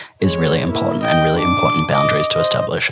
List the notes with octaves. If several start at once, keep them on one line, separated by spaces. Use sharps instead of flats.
G#3 C#5
A#3 E4
D#5 G5
D4 D6
D#5 D6
C5 D#5